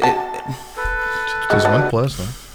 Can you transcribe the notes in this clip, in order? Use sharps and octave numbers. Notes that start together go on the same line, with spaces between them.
F#4 A5
A4 B4
G#3 F#4
F#3 A#3 D4 B4 A5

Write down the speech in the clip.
É- Sim, Tu tens o OnePlus, não é?